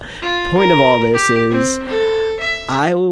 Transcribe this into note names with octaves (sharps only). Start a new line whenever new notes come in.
F4
A#4
G4
C4
A4
E5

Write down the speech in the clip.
point of all this is, I